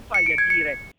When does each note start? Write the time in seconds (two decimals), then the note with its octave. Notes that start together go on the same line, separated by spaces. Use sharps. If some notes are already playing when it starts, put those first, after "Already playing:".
0.14 C#7
0.26 D7
0.38 G#6
0.50 C#7